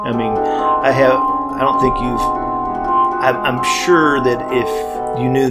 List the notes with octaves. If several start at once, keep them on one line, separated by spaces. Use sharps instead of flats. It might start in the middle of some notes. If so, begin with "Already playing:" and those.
Already playing: G#3
B2 G4 A4
B2 D4 E4
D#4
B2 C4 D4
C#3 D#4
E4
C#4 D#4
C#3 C4 D4
C#3 C#4
C#3 C4
B2 C#4
B2
C4 D4
B2 F4
E4 F#4
B2
G#3 G4
F#4
F3 F4 G4
F3 F#4 G#4
G#3
C4
C4
C3
D#3
B3 G4 A4
B3 G4 A4
B2 A4 B4
B3 G4 A4